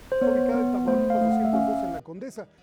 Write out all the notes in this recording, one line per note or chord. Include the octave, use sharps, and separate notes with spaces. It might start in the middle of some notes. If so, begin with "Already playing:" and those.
C5
B3 C#5
B3
A3 C5
F5
A3
F#5
E5
C#4 F5